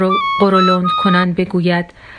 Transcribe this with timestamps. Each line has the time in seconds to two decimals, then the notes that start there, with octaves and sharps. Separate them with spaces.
0.09 D6
0.21 C#6
0.52 E6
0.84 D#6